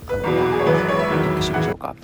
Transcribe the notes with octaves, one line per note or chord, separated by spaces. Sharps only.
B4
F#1 E2 B2
F#4
G#4
C#5
G#1 F#2 E3 G#3 B4
B4
C#5
E5
E2 D#3 F#3
C#3 E3 F#5